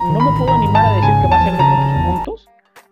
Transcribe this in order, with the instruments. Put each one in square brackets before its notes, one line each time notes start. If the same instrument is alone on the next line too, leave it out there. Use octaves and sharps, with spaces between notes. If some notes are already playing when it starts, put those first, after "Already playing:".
Already playing: [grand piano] A#5
[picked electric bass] D#3
[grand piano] B5
[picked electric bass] A1
[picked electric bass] D#3 [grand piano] A#5
[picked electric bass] G#2
[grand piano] A5
[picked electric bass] G#2
[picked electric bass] C#3 [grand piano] G#5
[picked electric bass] E2
[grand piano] A5
[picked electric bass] F3
[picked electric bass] C#3 [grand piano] A#5
[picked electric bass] C#3
E2